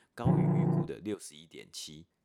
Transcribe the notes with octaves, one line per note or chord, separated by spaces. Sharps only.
A#2 D3 F3 F#3